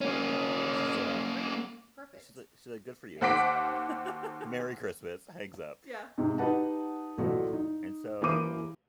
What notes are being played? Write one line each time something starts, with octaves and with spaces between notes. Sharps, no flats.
A#3 C#4
D#2 C5 F#5 D6 B6 D7
G#2 C3 D#4
D#4 G4 B4 F#5 A5
A1 A#2 F#3 A3 F#4
D#4
E3 A#3 E4 C5 D6 D#7